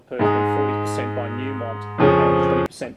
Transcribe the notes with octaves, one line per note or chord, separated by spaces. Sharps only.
G#2 G#3 D#4 G#4
F2 C#3 F3 C#4 G#4